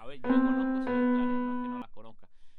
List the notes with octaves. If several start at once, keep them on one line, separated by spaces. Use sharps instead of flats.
B3
C4
B3